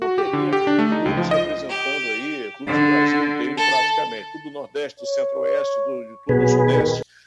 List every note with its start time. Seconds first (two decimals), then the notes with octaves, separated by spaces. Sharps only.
0.02 F#4
0.18 G4
0.33 D3
0.53 G4
0.67 D4
0.79 A3
0.92 D#4
1.06 C#2
1.17 F3
1.31 D#5
1.70 G4
2.67 D3
3.58 A4
5.00 C#5
6.29 B1 B2 F#3 G#4 B4
6.66 D#3